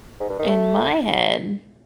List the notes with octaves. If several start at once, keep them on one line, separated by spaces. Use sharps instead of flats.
G#2
G2
D#3
A3